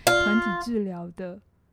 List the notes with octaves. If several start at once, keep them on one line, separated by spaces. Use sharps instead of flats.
F4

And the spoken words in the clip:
团体治疗的